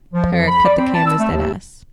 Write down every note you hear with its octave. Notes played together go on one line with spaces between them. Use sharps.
F3
F2
B5
D5
C4
A5
E6
A3
D#2